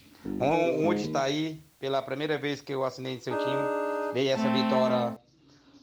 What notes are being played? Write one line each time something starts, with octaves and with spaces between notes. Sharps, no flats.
G1
D#3
C3
G#2
D#2
D4 D#4 G#4
A3 C4 A5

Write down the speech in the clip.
Onde está aí, pela primeira vez que eu assinei no seu time, dei essa vitória,